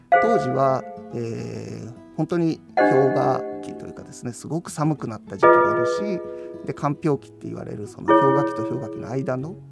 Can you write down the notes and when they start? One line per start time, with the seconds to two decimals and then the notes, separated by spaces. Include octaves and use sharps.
0.12 G#4 C5 F5
2.77 D4 G4 C5 D#5 F#5
5.43 F4 G#4 B4 D#5
8.08 E4 G#4 C#5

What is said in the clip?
当時は、えー本当に氷河期というかですねすごく寒くなった時期もあるしで寒氷期って言われるその氷河期と氷河期の間の